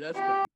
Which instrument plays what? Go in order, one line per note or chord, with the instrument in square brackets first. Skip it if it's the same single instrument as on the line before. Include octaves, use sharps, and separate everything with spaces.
[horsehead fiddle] G4